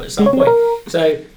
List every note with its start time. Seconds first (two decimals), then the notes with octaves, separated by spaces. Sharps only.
0.19 G#3
0.26 C#5
0.33 C4
0.40 C#5
0.47 A#4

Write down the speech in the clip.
at some point so